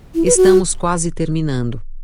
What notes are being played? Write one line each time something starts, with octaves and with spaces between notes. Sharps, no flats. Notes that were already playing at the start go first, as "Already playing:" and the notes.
E4
B4
F#4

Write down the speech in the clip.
Estamos quase terminando.